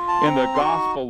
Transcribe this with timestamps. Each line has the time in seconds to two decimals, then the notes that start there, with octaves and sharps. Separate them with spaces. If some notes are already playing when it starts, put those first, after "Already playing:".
Already playing: F4
0.08 A5
0.21 C6
0.25 C4 A#5
0.55 C6
0.60 D#4 F#4 C#6